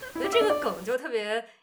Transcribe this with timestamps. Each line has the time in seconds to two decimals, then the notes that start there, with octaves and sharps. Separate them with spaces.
0.15 E4
0.24 G4
0.32 E5
0.41 D4
0.50 D5